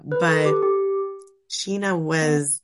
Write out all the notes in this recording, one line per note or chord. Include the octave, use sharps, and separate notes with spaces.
B4
A4
G4
G4
B3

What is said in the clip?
but Scheana was,